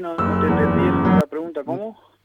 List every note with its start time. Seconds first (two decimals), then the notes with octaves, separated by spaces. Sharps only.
0.18 F#1 E6
0.47 E2
0.76 C#3
1.05 F#3